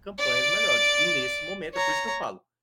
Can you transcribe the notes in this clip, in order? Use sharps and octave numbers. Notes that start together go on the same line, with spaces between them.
D5 D6
C#5 A#5